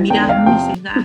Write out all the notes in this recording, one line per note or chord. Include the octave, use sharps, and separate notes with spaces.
E2 G5
F5
C3 F3 G5